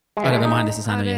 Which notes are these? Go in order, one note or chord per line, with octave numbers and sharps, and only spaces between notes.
G#3
E3
A3
G#3
D#4